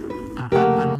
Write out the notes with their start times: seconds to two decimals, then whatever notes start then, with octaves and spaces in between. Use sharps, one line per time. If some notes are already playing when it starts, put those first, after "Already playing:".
0.10 B4
0.52 F1 A3 A#3 G4 A#4 F#5